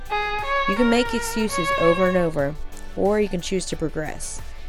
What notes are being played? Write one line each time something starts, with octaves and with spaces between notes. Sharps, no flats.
G#4
C#5
A#4
C#5